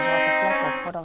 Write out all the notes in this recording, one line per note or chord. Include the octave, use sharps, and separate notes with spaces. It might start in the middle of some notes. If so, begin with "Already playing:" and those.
Already playing: C4 D#4
C#4
C4